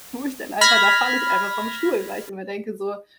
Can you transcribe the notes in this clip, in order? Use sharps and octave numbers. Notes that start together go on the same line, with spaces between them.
B5 F6 G#6 A#6 B6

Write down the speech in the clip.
Wo ich dann einfach, da falle ich einfach vom Stuhl, weil ich immer denke so,